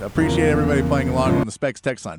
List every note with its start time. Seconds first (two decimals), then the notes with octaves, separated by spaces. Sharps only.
0.16 E2 C#3 F3 A#3
1.25 C#3 F3 G#3 C#4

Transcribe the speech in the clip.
Appreciate everybody playing along on the Specs text line.